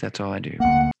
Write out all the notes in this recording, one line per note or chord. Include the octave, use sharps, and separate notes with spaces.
D2 A#3 F#5